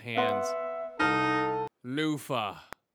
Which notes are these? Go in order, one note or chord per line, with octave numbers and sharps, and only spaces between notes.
B3 E5 F#5 C6
C2 D#4 A4 A5 F6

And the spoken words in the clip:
hands. Lufa.